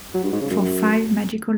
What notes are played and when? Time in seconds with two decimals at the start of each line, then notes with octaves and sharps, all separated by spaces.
0.14 F#3
0.23 G2
0.32 G#2
0.41 C#3
0.51 F#2